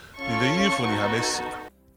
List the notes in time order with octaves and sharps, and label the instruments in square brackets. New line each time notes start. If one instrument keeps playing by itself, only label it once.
[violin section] C#4 F4 A4 C#6
B3 D#4 F#4 A4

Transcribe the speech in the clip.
：“你的衣服你还没洗呢。”